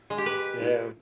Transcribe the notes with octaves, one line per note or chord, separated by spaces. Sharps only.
G#3
G4
B4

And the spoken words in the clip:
Ja, ja.